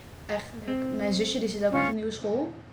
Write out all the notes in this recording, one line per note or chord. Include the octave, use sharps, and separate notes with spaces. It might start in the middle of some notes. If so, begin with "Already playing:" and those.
C4
G#2 D3 C#4 F4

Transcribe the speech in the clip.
eigenlijk. Mijn zusje die zit ook op een nieuwe school.